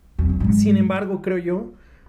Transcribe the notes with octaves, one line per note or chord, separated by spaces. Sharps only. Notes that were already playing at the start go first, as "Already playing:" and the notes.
F2
F#2
G#2